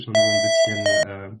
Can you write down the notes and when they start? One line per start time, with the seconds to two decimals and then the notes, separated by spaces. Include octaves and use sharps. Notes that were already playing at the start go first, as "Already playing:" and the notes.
0.15 E5
0.86 D#5